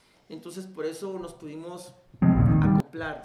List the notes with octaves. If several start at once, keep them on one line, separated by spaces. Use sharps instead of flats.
C3 F3 G#3 C4
A#1 D#2 A#2
D#3
G3